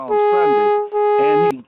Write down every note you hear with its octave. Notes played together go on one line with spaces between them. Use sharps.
G#4
G#4